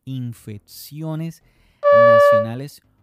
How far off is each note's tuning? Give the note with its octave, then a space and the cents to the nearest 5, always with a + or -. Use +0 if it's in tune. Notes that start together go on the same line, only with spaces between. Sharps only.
D5 -35